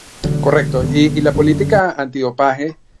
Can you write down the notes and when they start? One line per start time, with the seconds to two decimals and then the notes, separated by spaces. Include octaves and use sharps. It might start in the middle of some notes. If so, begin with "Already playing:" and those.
0.24 E1 E2 D3 F#3
0.78 E1 E2 D3
1.35 F#1 F#2 D3